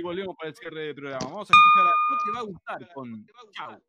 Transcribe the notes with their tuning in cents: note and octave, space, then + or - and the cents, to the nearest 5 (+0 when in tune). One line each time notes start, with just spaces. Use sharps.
D#6 -35